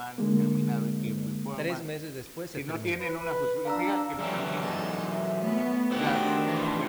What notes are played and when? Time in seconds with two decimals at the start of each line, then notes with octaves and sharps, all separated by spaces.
0.18 D3 G#3 A#3
3.00 B4
3.65 D4 F5 A#5 E6
4.19 F#2 E3 C#4 D4 G4
4.61 G#3 D#4 A4
5.10 E5
5.42 A3 B3 C#4
5.91 D#3 C4 D4 F#4 G4 F#5
6.48 E3 F3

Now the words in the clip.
han terminado en tiempo y forma. Tres meses después. Si no tienen una justificación, mira, que lo terminen. O sea, el